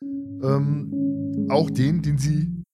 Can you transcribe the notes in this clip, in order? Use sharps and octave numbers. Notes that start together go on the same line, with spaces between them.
C#4
G#2
G#3
D#3
C#4
G#2
G#3
D#3
C2
C2
F3